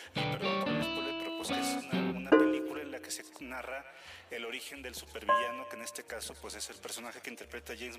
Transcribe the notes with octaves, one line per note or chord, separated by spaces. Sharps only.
B1 D3 B4 G5
G3 G4 C#5
D#3 A#3 D4
E4
B3 C#4 D5 F#5
F#3 B3 C4 G4
D#4 F#4 A4 C5 E5
D5 C6